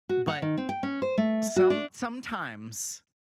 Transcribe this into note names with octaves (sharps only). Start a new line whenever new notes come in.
F#4
F#5
D#3
C4
G5
C#4
C5
A3
F#4
D4